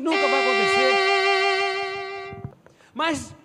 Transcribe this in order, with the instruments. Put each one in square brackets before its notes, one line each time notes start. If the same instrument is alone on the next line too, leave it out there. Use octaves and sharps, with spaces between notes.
[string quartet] G4 F5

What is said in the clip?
nunca vai acontecer. Mas